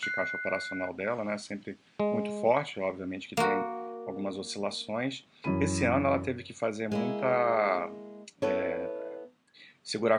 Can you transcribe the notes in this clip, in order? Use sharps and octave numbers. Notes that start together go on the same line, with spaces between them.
F#6 C7
G#3
A#3 F#4
F#2 E3 C#4 B5 D#7
G#3 A#3 E4
B3 E4 A4 C#5